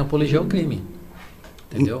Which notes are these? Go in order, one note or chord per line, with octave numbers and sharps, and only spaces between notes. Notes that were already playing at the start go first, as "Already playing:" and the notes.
C#3
E3
A#3
F#3
F3